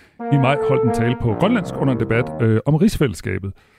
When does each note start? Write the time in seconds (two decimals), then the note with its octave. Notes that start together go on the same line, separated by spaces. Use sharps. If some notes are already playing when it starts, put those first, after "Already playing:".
0.19 A#3
0.54 A4
0.87 A#3
1.28 A#1
1.59 C2
2.11 D#2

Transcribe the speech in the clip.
i maj holdt en tale på grønlandsk under en debat øh, om rigsfællesskabet.